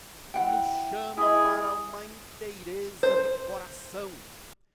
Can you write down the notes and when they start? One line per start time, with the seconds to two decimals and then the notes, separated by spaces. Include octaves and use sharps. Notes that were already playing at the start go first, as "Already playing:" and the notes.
0.34 E4 F#5 G5
1.17 E4 G#4 D#5
3.03 C5